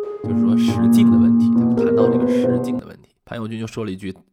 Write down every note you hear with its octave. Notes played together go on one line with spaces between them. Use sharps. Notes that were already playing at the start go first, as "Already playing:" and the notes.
Already playing: G#4
A#2
A#2
A#2
B2
A#4
B2 C5
B4
B2 C5